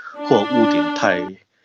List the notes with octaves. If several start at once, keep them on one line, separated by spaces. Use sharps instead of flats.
D4